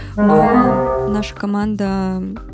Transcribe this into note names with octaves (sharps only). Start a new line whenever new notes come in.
G#3
D#3
A#3
B3
C3